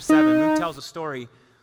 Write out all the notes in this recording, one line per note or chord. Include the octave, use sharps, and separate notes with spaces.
D#4